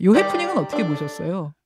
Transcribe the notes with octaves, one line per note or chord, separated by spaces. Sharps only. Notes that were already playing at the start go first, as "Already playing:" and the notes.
D#3 G3 G4 D5
D4 A4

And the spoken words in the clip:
요 해프닝은 어떻게 보셨어요?